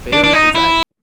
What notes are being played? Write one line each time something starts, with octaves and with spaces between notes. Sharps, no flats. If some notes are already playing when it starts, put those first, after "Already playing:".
D4
D4
D#4
E4